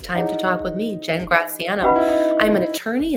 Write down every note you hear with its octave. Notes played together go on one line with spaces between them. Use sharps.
D#4 E4 G#4 C#5 F#5
C#4 D#4 F#4 B4 F#5 B5
E4
D#4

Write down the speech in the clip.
time to talk with me, Jen Graziano. I'm an attorney